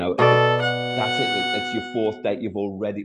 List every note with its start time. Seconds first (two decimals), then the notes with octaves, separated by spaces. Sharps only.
0.19 B2 A4 D5
0.62 F#5